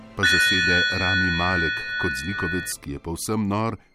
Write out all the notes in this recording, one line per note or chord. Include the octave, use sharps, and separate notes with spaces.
F#6 A6 A#6 D#7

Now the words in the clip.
pa zasede Rami Malek kot zlikovec, ki je povsem nor,